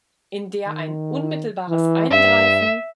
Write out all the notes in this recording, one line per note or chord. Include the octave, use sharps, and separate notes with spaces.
D#3
E3
G2 E5